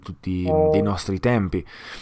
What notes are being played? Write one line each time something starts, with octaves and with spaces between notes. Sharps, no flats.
D#3